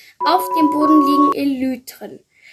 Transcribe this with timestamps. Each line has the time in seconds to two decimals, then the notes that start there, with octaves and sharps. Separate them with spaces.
0.20 F#4 C#5 B5
0.51 B5
0.81 F#4 C#5 C#6
1.11 C#6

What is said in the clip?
Auf dem Boden liegen Elytren.